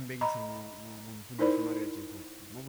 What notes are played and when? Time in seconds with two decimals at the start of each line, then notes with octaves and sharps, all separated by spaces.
0.21 D#5 A#5 B5
1.39 D#4 E4 A#4 C5 D5 B5